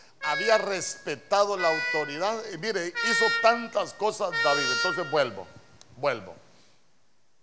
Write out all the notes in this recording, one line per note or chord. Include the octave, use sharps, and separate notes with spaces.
C#5
B4
A#4
A#4